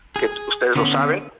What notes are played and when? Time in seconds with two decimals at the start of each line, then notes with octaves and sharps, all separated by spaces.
0.16 G#4
0.76 D3 B3 C#4